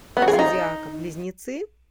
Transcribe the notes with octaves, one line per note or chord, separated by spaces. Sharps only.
B3
F#4
G#4
F4
D#4